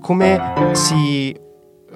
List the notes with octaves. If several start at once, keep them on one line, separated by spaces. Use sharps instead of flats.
F2 E5
F#5
D3 F3 B5
C6
C6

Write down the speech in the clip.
Come si eh,